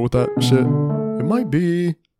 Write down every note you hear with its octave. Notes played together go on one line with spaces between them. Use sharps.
G#4
B2
D3
A3